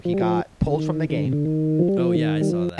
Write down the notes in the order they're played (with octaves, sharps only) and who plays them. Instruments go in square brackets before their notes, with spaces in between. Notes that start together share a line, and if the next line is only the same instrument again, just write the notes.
[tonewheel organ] F3
G3
F3
D3
D#3
D#3
D3
C3
D3
D#3
F3
G3
F3
D#3
G3
F3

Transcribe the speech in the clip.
He got pulled from the game oh yeah, I saw that.